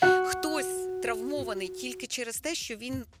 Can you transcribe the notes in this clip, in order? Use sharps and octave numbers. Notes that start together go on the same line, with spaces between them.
F#4 F#5